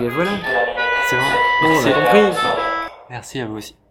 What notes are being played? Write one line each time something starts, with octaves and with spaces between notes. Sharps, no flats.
G#4
A5
B4
B5
F#4
A4
E4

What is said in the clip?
ben voilà C'est bon. Bon, on a compris. soirée. Merci à vous aussi.